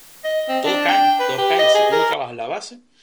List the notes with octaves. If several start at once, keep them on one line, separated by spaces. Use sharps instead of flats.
D#5
C4
D4
G5
B4
G4
D#5
G#4
A#4